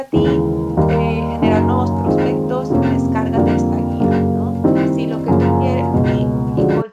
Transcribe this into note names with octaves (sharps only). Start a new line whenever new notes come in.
D#2 C#3 E3 G#3
D#2 D#3 G3 A#3
F#2 C#3 F#3 A#3 D#4
D#3 G#3 C4 F4
F2 C3 F3 A#3 C#4
F2 D3 G3 A#3 D4
F#2 C#3 F#3 A#3 D4
D#3 G3 C4 E4
F#2 C#3 F3 A#3
C#2 B2 G#3
D3 F3 G#3 C#4 F#4